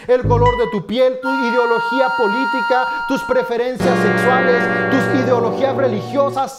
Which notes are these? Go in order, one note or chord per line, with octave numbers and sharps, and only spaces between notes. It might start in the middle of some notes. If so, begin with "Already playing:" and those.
G#1
B5
A#5 F6
G2 A#2 F#3 G#3 A#3 F4 F#4